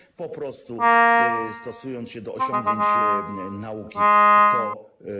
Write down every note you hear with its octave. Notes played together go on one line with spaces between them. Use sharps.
A#3
C4
G#3
G#3
G#3
G#3